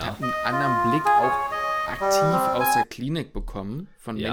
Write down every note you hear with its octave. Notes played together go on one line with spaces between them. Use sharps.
D#5
F4
G#4
C#5
D#5
G3
C4
G#5